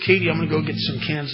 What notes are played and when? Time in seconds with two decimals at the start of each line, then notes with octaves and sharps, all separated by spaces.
0.07 A2
0.27 F3 A3
0.46 A2